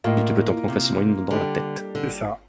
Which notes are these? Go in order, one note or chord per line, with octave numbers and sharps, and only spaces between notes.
A2 A#3 F4 A#4 D#5
C3
D3 G3 D4 G4
D3